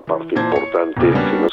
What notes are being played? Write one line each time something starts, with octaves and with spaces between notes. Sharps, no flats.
E3
A#2 E3 C5 A5 G#6
C#5 C#7
E1 D#2 C#3
G3 A#3 B3 C#4 D4 F#4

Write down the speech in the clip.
parte importante, si no es